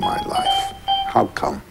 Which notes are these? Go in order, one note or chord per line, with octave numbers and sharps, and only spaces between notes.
G#5
F#5
G5
G5